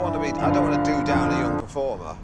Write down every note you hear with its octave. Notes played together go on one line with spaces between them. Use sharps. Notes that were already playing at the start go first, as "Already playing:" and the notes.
Already playing: G2 E3 E5
G2 D3 F3 F5
F5
F2 D3 F3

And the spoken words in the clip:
want to be, I don't want to do down a young performer,